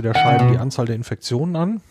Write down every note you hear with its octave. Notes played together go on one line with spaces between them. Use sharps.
D#3 F#5
C#3
B2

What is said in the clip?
der Scheibe die Anzahl der Infektionen an.